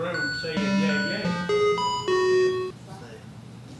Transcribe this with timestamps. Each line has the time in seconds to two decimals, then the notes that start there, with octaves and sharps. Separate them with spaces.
0.14 F#6
0.57 G3
0.89 F#6
1.25 F3
1.49 G#4
1.78 B5
2.08 F#4